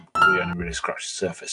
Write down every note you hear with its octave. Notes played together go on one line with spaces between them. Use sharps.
E6
F6